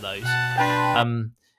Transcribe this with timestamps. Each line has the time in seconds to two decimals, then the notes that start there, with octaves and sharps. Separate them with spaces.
0.23 B2 F#5 A5
0.58 D4 B4 G5 A5 C6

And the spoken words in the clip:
those um